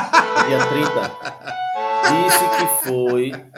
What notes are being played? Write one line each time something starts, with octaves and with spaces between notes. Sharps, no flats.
A3 A4 B4
F#5
A3 C#5 A5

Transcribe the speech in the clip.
dia 30, disse que foi